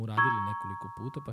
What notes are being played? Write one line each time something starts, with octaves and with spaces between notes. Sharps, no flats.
A#5 C#6 E6 G#6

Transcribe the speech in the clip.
uradili nekoliko puta, pa